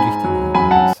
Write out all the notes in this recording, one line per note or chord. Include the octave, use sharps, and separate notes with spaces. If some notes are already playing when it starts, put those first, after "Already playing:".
Already playing: G#2 G#5 B5
F#3
F#2 G#5 B5
F#5 A5